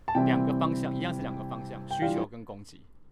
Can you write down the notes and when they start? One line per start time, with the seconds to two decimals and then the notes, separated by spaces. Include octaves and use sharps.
0.08 A5
0.15 C3 E3 G3 C4 E4 G5
1.91 G5
2.02 E3 G3 D4 F4 F5